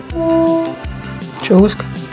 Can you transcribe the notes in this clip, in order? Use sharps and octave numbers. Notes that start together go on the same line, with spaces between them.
E4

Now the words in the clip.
Čūska.